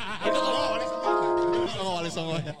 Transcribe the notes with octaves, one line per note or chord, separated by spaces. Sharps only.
D#4 E4 C5
F4 G#4 A#5